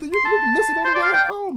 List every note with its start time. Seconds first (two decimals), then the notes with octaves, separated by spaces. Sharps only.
0.14 C6
0.25 A5
0.85 C5
0.95 D5
1.03 F5
1.13 G5